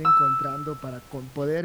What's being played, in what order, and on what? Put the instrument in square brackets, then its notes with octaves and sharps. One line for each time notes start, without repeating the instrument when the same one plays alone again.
[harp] E6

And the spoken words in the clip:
encontrando para poder,